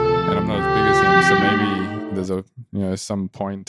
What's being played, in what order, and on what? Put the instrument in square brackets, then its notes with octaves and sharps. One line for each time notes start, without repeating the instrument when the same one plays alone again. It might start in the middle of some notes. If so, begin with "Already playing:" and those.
Already playing: [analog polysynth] D2 C3 F3 [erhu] A4
[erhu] G4
[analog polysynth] A2 A3 D#4